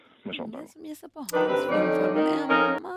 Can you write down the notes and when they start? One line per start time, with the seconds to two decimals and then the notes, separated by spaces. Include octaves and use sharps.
1.33 D#3 D4 D#4 B4
1.47 D2 G2 C4 B4
1.69 F2 D3 C#4 D#4 D5
2.14 D#3
2.48 F2 C#4 D#4 A#4